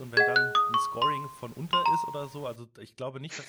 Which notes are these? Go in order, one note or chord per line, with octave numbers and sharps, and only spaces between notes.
G#4 D#5 F#5 G#6
F#6
D#6
C#6
C6
C6
A#5